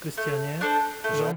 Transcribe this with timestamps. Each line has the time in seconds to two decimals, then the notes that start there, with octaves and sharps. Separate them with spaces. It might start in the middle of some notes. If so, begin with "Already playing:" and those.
0.17 A3
0.61 D4 A4 C5
1.04 A3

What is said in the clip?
Krystianie, że, że on